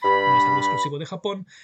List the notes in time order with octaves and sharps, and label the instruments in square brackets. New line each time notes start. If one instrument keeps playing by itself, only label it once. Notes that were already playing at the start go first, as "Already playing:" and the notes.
[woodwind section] G2 B5